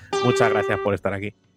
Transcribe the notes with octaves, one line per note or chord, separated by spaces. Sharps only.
G4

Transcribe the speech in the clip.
muchas gracias por estar aquí.